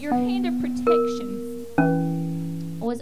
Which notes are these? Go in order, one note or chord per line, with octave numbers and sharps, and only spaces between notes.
B3
A#4
E3 C#4